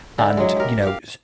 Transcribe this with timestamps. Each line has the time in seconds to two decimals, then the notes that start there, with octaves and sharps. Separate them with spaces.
0.18 D3 E4
0.37 F#3 G#3
0.57 G4 A#4
0.82 G4 F5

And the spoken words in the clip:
and you know,